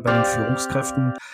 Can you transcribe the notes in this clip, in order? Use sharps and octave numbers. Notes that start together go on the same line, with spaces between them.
C4 G4 D5 F5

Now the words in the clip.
bei den Führungskräften